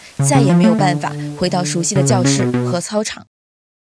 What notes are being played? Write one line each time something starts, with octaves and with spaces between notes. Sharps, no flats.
C#3
C#3
F3
A3
D3
C#3
B2
C#3
B2
B2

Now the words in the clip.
再也没有办法回到熟悉的教室和操场。